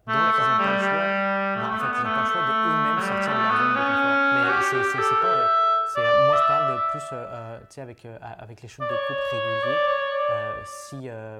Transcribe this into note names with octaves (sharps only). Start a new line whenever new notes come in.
A3
A3
G3
G3
A3
A3
B3
B3
A3
A3
F#3
G3
A3
B3
C#4
F#4
G4
G4
A4
E5
D5
E5
D5
C#5
D5
C#5
D5